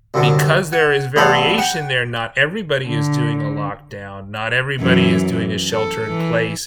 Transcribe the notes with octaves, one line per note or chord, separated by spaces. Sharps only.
C2 F#2 D3
F#5
A1 G2 B3 A4 D5 C6
F#5 G5
D3
F#2 E3 F#3
A4
E3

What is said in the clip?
because there is variation there, not everybody is doing a lockdown. Not everybody is doing a shelter in place.